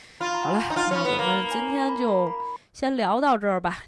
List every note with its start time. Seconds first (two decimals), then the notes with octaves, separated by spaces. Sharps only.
0.20 F4 B5
0.35 A#5
0.43 F#5
0.49 G#5
0.63 F#5
0.70 D#4
0.76 F4 F#5
0.91 C#4 B5
1.05 B3
1.14 B5
1.19 A#3
1.33 A#5
1.51 G#5
1.70 A#5
1.89 B5
2.08 B5
2.27 B5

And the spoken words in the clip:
好了，那我们今天就先聊到这儿吧。